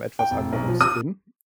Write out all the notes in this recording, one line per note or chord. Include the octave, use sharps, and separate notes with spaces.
G5
F1
B1
F3
D#6